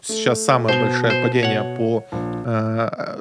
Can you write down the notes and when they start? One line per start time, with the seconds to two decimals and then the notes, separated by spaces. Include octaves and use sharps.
0.09 A3
0.69 B2 C5 G7
1.10 C5
1.43 C#5 F#5
2.12 A#1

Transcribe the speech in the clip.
сейчас самое большое падение по э,